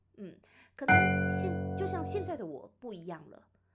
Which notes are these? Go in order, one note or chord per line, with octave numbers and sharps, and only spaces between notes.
F#1 F#5 F#6 C7 D7